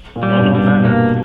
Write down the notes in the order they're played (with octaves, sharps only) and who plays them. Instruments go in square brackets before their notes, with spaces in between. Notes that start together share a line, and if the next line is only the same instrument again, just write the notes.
[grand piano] A#2
[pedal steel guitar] G3
[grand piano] G2 B2
[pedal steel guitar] G3
[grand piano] G2 B2 [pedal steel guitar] A#3